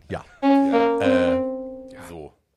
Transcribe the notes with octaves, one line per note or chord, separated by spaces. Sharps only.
C#4
A#3
C4